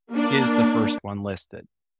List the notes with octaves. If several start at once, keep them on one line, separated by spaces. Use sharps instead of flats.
A#3 D4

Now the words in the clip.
is the first one listed.